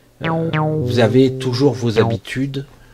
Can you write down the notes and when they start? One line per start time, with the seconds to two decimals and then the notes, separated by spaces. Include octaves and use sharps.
0.24 E3
0.53 D#3
0.81 B2
1.10 C3
1.96 A#2